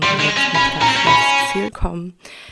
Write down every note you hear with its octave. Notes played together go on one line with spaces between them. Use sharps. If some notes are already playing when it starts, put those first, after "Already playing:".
G3 C6
G#3
C#4
C#4 B5
C#4 A#5
C4
C#4
C#4 B5